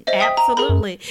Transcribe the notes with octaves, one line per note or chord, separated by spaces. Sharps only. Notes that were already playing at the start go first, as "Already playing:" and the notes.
C5 D#5 E5
G5 D#6 B6
A#5
G#4 A#4 B5
F#2